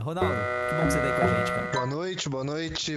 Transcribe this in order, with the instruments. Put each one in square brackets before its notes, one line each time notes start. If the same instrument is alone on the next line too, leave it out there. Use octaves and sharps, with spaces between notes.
[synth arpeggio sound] F#2 [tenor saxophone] B2
[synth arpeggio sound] C#2 E3
F#2 F3
B5 G6 A6